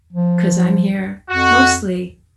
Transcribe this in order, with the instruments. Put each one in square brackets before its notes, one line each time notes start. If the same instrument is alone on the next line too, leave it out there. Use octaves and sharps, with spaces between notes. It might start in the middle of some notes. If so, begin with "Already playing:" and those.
[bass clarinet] F3
[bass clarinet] F2 [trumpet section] F#4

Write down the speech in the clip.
because I'm here mostly